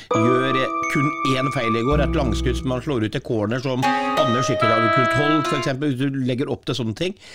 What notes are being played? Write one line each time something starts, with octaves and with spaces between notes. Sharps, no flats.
E4 B4 D6 D#6 D7
C#7
B1 E3
C4 C#4 G#4
D#5
E4
F4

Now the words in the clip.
gjør kun én feil i går, et langskudd som man slår ut i corner som Anders sikkert hadde kunnet holdt, f.eks., hvis du legger opp til sånne ting.